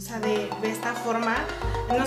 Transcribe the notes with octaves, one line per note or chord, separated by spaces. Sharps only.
B3
E3
A5
E4
F#3
F#5
E5
G#3
F4
A#3
A#4
F#5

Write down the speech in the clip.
sea, de, de esta forma, no